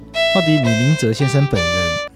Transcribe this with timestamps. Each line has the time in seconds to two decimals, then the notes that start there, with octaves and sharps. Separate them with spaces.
0.15 E5
0.65 C5
1.20 G4
1.56 D5